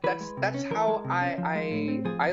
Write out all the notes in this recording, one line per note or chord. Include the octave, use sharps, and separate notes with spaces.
E3 B4
G#3
C3
C#4
E3 A#4
G#3
C3
C#4
F3
G#3
A2
C4
F3 G#4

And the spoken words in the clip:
that's that's how I I I